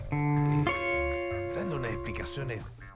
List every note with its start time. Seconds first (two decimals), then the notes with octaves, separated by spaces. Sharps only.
0.12 D3
0.67 F4 C#5 C#6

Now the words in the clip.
eh, dando unas explicaciones